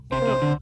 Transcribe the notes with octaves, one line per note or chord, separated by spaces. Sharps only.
C3 C5
C3
D3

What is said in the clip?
うん、